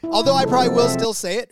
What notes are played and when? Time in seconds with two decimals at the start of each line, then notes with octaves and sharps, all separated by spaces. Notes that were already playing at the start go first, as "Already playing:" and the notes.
0.04 E4
0.25 C3 F3
0.39 G#3 A4
0.58 F3 F#3 C4 F#4
0.78 C3 A4 E5